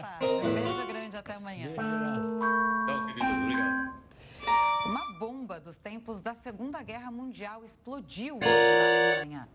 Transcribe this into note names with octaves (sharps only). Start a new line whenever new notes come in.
C4 A#4 D#5
E2 A2 E4 B4
F4 F#4
A3
A#4
B5 C#6 G6
C4 G5 C6
C6 G6 G#6
D5 A#5 D6
F4 A#4 C#5 D5 F#5